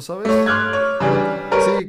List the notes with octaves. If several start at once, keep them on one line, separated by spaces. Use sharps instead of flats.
A3 C#5
C6 D6 F6 F#6 G#6
C#5
C#3 E3 G3 D4
G3
G3 A#4 B4 C#5